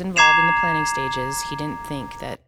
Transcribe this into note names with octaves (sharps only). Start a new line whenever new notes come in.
A#5 D6 G#6 C7 E7 F7